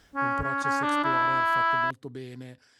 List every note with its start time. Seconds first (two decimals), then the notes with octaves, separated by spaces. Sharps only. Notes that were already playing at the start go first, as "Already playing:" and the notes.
0.16 C#4
0.42 C#4
0.63 C#4
0.83 D4
1.04 E4